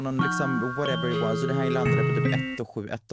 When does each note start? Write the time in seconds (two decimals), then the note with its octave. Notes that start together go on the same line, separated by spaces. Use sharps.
0.19 F3 D#4 F#5 C#6 F6 G6
0.86 E3 C#5 G7
1.11 G#4
1.85 C3 D#3 A#6 C#7 E7
2.25 C4 B6 F7